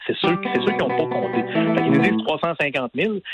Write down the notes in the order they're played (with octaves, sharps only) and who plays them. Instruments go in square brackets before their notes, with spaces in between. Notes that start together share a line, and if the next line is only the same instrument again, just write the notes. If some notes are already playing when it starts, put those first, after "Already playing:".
[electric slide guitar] G3 G4
B3
B2
B3
B2 B3
B3
G3
B3
E3 A3
A3
B3
A2
B3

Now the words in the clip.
C'est ceux, c'est ceux qui n'ont pas compté. Fait qu'ils nous disent 350 000,